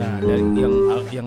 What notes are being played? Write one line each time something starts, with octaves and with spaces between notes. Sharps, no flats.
G#3 D#4 G#4
G4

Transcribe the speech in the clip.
Nah, dari yang yang